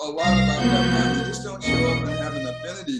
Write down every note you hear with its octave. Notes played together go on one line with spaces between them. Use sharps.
C2 G3 F5 A#6
C2 F3 A#3 B3 F#4 G6
B1 E2 A#3 C#4 D#5 C#7
D#5